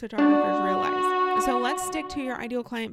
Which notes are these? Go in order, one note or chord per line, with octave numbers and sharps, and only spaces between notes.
D4 F#4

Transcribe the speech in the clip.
photographers realize. So let's stick to your ideal client